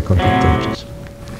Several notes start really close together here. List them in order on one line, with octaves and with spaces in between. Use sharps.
F2 F#3 C3 A2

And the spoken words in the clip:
con dictadores.